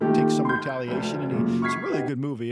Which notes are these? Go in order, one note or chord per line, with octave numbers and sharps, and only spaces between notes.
A#2 D#3 A3 G4 A4
C6 G6
F1 D2
F#2 A#2 C#3
C#6 F6 G#6 B6 C7
D#4 F#4 G4 B4